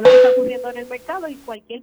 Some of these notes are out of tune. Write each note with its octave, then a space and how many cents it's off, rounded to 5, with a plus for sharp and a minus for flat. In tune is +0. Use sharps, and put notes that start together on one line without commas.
B4 +40